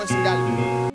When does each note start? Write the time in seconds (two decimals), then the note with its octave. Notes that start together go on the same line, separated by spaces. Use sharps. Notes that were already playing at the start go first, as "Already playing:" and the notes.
Already playing: C#5
0.10 B2 G#4
0.33 A#3
0.47 A#2
0.58 B2 C#4